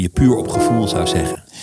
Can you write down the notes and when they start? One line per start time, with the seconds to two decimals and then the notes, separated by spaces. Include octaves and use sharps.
0.15 F#2 C#3 E3 E4 F#4
0.52 D#4 F4
0.90 E4 F#4